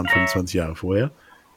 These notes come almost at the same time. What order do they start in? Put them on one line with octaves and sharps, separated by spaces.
F5 B5 A#5 C#5 E5